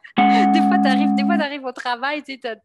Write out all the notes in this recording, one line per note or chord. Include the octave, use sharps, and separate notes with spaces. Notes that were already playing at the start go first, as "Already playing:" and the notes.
G#3 C#4 F#5